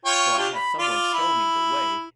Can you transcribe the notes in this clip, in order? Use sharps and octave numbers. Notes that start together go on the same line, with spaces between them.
F4 C#5 G5
D4 F4 G4
B5
F4 D5
E4